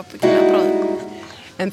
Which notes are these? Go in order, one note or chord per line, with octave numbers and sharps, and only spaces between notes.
G3 G#3 A#3 D#4 E4 F#4